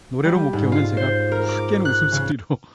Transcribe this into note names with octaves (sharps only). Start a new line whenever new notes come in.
G3
G#2
F4
C5
A#4
D6
F#6
C#3